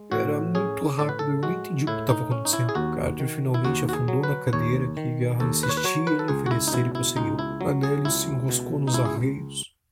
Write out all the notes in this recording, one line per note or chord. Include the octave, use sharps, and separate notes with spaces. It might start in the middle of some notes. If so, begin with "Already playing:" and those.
Already playing: G#3
A2 F#4
C#4 G#4
A2 A4
B4
A4
G#3 F#4
A2 E4
D#4
C#4
D#4
E4
G#4
D#2 F#4
D#3
E4
D#2 F#4
F#4
G#4
F#3
B4
D#2 C#5
D#3
D#2 A4
B4
C#5
B4
F#3 C#5
B4
A4
C#2 G#4
F#4
E4
D#4
B2 E4
E4
C#2 D#4
E4
F#3
G#4
C#2 E4
B2
D#4
C#2 E4
G#4